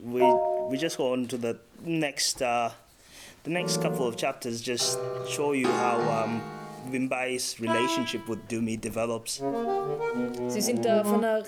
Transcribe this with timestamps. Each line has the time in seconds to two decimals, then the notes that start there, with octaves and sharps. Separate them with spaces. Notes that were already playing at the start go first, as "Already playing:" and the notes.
0.19 F#4 D#5 F5 A#5
3.57 E3 F#3 A3 A#3 D4 F4
4.80 B1 C3
5.64 G3 A3 F4 F#4 G#4 F5
5.99 G#2 D#3
7.68 E4
9.38 C#3
9.50 A#3
9.67 G4
9.83 D3
9.99 A#4
10.12 B2
10.33 B2
10.57 A2
10.72 A#2
10.88 G#3
11.03 G#3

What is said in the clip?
we we just go on to the next uh, the next couple of chapters. Just show you how um, Wimbai's relationship with Dumi develops. Sie sind da auf einer